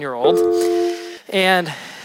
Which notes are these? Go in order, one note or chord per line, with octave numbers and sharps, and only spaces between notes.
F4 A4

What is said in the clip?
year old. And